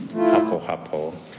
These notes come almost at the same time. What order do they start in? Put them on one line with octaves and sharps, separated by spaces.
A3 F4 E4